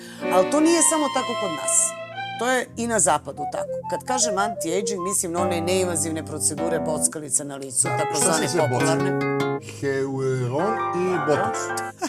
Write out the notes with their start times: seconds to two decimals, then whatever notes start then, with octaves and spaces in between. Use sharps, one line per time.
0.21 F#3 B3 D4 F#4 D5
0.67 A#5 C6
1.18 E5
2.16 G5
3.38 F#5
3.55 D5
3.68 C5
3.83 A5
4.07 G#5
4.21 D#5
4.39 F5
4.56 D5
4.68 A#4
4.80 A#4
4.98 C6
5.37 G2
6.57 E2
7.86 G#4
7.98 E5
8.21 B3
8.37 A5
8.59 F#5
8.80 C#3
9.00 F#4
9.21 G#4
9.40 F4
10.58 F3 G3 C5 D5
10.77 A#5 D6
11.11 A#3 F5 F#5
11.31 D#4 A4 G5
11.53 F4 C#5 E5
11.69 A#3 G5 B5